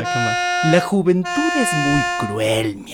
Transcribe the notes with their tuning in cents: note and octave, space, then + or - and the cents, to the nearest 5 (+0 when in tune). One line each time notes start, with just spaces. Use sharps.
F4 +35
F4 +20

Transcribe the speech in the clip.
La- ¿Qué más? La juventud es muy cruel, mi